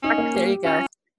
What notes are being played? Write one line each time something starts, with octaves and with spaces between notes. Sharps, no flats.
C#4 D#4
A#3
G4
G4
C#4 F4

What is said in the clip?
Flexing. There you go.